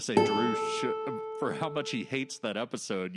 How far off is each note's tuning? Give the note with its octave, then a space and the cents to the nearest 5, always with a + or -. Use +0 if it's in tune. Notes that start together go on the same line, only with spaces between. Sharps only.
A4 -5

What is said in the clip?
say Drew should, for how much he hates that episode.